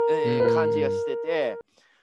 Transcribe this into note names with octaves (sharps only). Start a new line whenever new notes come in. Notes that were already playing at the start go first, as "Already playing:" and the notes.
Already playing: A#4
B4
A#4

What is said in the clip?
えーうん感じがしてて、